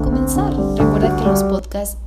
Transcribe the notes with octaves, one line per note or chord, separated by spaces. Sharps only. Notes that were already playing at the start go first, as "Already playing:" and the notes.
Already playing: D2
C4
D3
G3
D2
F#4
G3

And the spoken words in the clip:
comenzar. Recuerda que los podcasts,